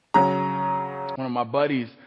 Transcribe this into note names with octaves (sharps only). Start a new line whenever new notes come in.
C#3 F#3 C#4 A#5